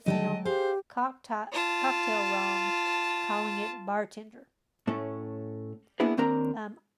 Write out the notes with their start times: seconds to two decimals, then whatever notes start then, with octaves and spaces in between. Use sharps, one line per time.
0.06 D3 D#3 F#3 G3 D#5 G5 A5
0.45 G4 G#4 C5 F5
1.52 F4 A5
4.87 A2 A3 C#4
6.00 A#3 B3 D4 E4 G#4 B4
6.17 D#2 C4 D4 A#4 A#5